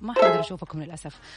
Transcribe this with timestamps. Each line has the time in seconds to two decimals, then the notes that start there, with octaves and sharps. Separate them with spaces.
0.16 C5
0.19 A4
0.22 E5
0.25 G#4